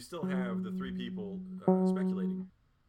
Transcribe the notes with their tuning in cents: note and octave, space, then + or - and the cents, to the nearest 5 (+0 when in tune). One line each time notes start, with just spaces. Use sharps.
F#3 +5
F#3 +10